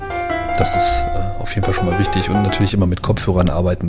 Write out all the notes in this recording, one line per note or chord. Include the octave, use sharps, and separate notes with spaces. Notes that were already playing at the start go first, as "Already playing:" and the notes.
Already playing: G4 G5
F4 F5
E4 E5
F5
F#5
F4 F5
F#4 F#5
F#4 F#5
G4 G5
G#4 G#5
G#4 G#5
F#4 F#5
E4 E5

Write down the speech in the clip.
Das ist äh, auf jeden Fall schon mal wichtig und natürlich immer mit Kopfhörern arbeiten.